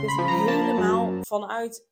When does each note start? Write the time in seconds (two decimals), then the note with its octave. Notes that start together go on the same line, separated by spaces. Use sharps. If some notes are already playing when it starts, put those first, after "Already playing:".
Already playing: C#3 C6
0.08 B5
0.18 F3
0.28 A#5
0.48 A#3 A5
0.78 F#2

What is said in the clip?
het helemaal vanuit,